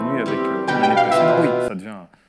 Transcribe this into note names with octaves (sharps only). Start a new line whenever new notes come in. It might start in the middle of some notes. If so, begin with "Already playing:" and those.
Already playing: E3 A3 C4
G3 C4 G4
B2 G3 D4 G4 G5
G5
F5
B2 B3 F4 E5